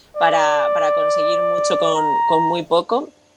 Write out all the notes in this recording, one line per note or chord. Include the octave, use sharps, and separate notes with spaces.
D5
A#5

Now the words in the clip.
para, para conseguir mucho con, con, muy poco.